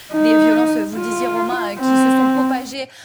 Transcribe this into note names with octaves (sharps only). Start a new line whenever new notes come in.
D#4
F4
C4